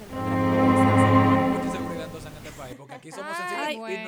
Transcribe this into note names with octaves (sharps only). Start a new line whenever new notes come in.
F2 G#2 C4